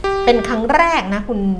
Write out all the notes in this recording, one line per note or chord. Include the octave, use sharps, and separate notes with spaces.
G4